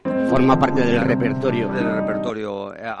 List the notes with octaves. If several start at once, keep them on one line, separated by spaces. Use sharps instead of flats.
G#3 C4
F3
D3
G3
C3
C3
G3 D4
G3
D#4
G3